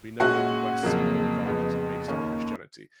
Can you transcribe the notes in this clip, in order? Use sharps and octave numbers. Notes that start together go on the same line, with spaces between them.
A#2 G#3 C#4 F#4 F#5
F2 C#3 F#3 A#3
F2 C#3 G#3 B3
D#2 D#3 A#3 C#4